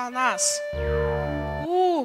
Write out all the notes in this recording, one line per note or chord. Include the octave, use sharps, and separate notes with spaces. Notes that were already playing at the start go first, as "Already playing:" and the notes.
D5
D2 A#4
D4